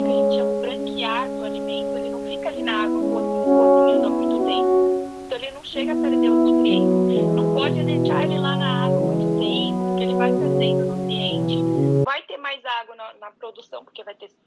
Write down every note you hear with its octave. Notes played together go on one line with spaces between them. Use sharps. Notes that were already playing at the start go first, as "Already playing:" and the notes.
Already playing: G#3 C#4
G#3 C#4
B3 E4
G#3 C#4
C#4 F#4
B3 E4
C#4 F#4
B3 E4
F#3 B3
E3 G#3
B2 E3
C#3 F#3
E3 G#3
F#3 B3
C#3 F#3
C#3 F#3
B2 E3
C#3